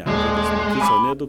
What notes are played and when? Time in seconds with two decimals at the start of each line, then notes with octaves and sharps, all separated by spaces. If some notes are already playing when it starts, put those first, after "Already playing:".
0.07 D#1 G#3
0.80 G#5 B5 D6